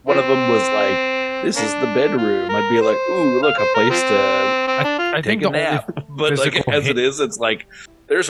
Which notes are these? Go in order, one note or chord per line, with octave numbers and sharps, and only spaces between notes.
F3 C4
A#3 D4
F4
A#4
C5
F5
C5
A#4
F3 C4
C4
D4
F4